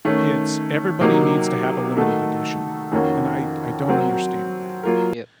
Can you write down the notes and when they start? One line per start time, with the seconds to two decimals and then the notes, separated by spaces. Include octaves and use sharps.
0.05 D#3 A3 C#4
1.01 C3 F#3 A#3 D#4
1.97 D#3 A3 D#4 F#4 A4
2.92 F2 D#3 A#3 C#4 F#4
3.87 F#3 C4 F#4 A#4
4.83 F#3 A#3 F4 A#4